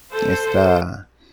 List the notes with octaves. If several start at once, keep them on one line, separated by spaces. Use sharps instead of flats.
A4 C5